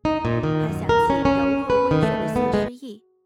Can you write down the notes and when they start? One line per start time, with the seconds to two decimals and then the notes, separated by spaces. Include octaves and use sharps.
0.05 D#4
0.25 A#2
0.43 D#3
0.69 F#2
0.89 A#4
1.10 C#4
1.25 C#4
1.70 B4
1.91 D#3
2.03 A3
2.36 B3
2.54 G#3